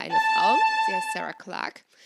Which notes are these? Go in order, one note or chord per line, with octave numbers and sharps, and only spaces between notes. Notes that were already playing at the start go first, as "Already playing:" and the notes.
A5